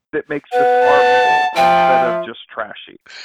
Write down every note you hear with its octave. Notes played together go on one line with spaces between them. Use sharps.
B4 F#5
A5
F3 E5 G5